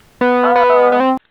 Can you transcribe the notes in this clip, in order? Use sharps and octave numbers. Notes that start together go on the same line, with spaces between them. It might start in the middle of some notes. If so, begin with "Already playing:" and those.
B3
B3
B3
C4